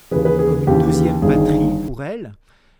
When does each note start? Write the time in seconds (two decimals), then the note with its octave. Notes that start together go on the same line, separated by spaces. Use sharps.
0.11 D#2 C#3 E3 G#4 B4
0.25 G#4 B4
0.39 G#4
0.67 D#2 C#3 E3 G4
1.22 G1 G2 D#3 G#4